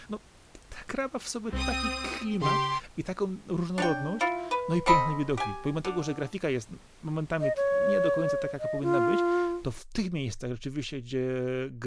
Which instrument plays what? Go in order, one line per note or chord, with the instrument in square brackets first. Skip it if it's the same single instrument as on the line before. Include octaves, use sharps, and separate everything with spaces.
[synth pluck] C2 [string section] C4 D#6
[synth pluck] C#3 [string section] G4 [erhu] C6
[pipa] D4 C#5 G5
E4 F4
B4
C4 A4 D#5 B5
G4 G#5
D3
[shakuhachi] D#5
C#5
D#5
F4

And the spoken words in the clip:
No, ta gra ma w sobie taki klimat i taką różnorodność, no i piękne widoki. Pomimo tego, że grafika jest momentami nie do końca taka, jaka powinna być, to w tych miejscach rzeczywiście, gdzie